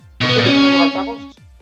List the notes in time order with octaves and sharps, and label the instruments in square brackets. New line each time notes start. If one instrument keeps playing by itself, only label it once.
[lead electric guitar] B2
B3
A#2
C#4